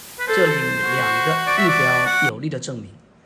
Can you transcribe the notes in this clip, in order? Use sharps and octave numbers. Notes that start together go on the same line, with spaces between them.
B4
A4 C5
F#4
D5
E5
D5
F#5